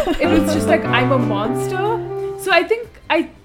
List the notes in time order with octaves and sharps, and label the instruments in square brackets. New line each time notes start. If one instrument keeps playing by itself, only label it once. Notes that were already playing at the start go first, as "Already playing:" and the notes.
[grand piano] G2 [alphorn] C4
[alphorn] A3
[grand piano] B2 [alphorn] B3
[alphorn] D4
[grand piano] C3 [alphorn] G4
[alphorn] F4
G4